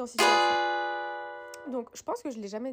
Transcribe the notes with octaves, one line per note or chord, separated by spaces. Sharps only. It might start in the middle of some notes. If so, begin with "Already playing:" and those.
F4 G#4 B4 D5